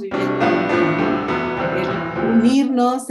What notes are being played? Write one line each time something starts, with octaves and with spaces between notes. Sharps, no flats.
C2 B2 A3 D4
A2 G3 B3 D4 F4
A2 F3 B3 D4
D2 D3 G3
E2 B2 B3
D2 C3 E3 G3 C4
B1 A2 E3
D2 C3 F3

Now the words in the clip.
viviendo ahorita, ¿no? El unirnos,